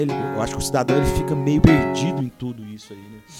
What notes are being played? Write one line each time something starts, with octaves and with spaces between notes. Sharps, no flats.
C#3 F#3 C#4
C#3 F#3 C#4
C#3 F#3 C#4 E5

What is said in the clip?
Ele- eu acho que o cidadão ele fica meio perdido em tudo isso aí, né?